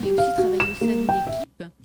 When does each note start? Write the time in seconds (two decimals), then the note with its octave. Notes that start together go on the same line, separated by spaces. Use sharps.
0.03 G4
0.18 F5
0.38 F#4
0.60 E7
0.81 A#3
1.09 G5
1.27 E5